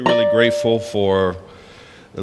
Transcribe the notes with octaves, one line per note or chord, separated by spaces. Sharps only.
D5 A#5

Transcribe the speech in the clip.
really grateful for the